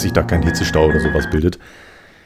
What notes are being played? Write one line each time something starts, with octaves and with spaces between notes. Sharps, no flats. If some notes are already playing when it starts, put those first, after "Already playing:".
Already playing: C2 A#2 F3 A#3 G#6
F2 E3 A#3 A#6
G#6
G#6
A#6
G2 F3 A#3 G#6
G#6
G6